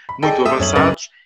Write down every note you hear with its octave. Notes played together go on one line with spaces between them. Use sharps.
B5
G#4 A4 D5 D#5 G5
A3 E5 D#6
F#2 C#4 F#7
F#2 C#3 A#4 B4 D#5 A6